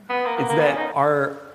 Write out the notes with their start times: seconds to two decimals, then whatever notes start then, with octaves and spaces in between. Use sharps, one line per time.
0.10 B3
0.26 A#3
0.37 A#3
0.49 A#3
0.60 B3
0.67 C#4
0.76 D#4